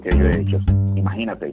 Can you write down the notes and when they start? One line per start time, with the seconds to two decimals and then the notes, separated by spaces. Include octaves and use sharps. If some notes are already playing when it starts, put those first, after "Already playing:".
0.11 C#2
0.32 G2
0.67 G2